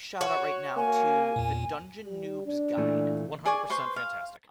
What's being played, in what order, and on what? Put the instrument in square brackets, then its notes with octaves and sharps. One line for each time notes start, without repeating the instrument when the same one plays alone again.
[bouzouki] F#4 C#5
[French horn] A#3 [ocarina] G#5
[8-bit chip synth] E2 A#2
[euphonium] G3
D4
[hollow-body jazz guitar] A#2 E3 A3
[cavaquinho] G#4 D5 G#5 C#6
B4 C5 C6 C#6
F5